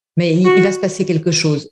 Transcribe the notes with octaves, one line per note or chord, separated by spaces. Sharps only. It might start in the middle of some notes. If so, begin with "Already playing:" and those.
F#4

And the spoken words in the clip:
mais il, va se passer quelque chose.